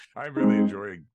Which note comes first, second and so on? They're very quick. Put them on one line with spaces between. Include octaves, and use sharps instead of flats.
D#4 C4 G#3